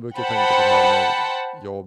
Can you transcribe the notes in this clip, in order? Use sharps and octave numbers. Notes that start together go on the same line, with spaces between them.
C5 F#5 G5 A5 B5